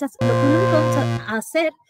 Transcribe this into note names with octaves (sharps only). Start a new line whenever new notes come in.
A#2 C5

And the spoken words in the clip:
lo que, lo único que vamos a hacer